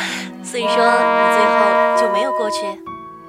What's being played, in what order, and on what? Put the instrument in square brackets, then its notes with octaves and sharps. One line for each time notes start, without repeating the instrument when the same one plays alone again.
[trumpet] A#3 [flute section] D#5 B5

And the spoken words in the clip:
所以说，你最后就没有过去？